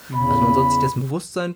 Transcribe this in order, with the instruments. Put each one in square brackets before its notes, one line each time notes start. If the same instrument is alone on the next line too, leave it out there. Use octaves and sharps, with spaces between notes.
[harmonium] E2 C#3 [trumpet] B5